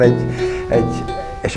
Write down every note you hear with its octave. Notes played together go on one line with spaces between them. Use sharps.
E2 B2 F#3 A3 E4 F#4
F#4
E2 B2 F#3 A3 E4 G4
G4